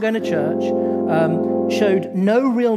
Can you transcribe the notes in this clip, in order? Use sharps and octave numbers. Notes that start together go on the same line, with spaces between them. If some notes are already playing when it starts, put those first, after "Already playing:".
G#2 G3 A3 C4 F4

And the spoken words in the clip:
going to church, um, showed no real